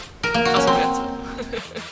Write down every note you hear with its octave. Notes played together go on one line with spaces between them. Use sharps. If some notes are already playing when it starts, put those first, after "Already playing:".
A#4
A#3
F#4
C#4
C4